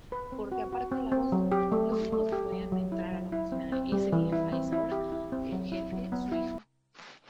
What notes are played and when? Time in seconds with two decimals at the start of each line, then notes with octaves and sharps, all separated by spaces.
0.12 B4
0.32 C4
0.52 F#4
0.72 F#4
0.92 C4
1.12 C4
1.32 F#3
1.52 G4
1.72 A3
1.92 A3
2.12 A3
2.32 G4
2.52 F#3
2.72 F#3
2.92 E4
3.12 F#3
3.32 E4
3.52 C4
3.72 C4
3.92 G3
4.13 E3
4.32 E4
4.52 C4
4.73 E4
4.92 G4
5.12 E4
5.32 C4
5.52 F#3
5.72 E4
5.92 F#3
6.12 B3
6.32 E4